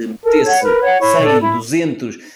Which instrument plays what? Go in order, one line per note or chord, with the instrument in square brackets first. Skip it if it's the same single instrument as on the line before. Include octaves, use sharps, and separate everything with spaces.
[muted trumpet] A4 [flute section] A#4
[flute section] C#5 F#5
[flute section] A#4 [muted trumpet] B4
[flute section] C#5 F#5
[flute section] E4 [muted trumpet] C#5
[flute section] A4 D5
E4